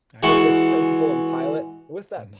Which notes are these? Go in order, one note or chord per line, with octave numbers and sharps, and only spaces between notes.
E3 G#3 F#4 C#6